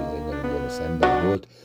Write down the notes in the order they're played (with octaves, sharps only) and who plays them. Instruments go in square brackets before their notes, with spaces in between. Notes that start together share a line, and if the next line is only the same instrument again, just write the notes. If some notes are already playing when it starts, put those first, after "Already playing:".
Already playing: [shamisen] D#3 [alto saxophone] A#3
[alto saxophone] D4
B3
[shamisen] F#3 [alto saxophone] D4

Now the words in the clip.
ez egy nagyon gonosz ember volt,